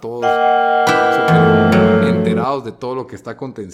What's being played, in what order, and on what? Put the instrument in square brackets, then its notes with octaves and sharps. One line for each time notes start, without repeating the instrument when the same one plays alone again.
[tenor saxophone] A#3 [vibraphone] D#5 F#5 G5
[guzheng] E4 G4 B4
[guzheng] E2 [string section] G2 F3 A3
[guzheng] F#3